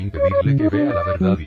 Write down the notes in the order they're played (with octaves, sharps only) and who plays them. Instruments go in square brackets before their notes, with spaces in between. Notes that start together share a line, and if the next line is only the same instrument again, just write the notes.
[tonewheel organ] C#5
C#5
C#3
D#4
D4
D5
F#3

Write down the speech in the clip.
impedirle que vea la verdad y